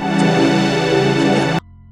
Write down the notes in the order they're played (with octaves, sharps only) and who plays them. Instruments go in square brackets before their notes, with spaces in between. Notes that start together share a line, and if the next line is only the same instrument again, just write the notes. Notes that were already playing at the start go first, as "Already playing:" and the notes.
Already playing: [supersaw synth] C#3 E3 G3 F#5 A5